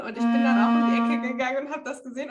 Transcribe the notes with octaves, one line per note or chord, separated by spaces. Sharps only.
A#3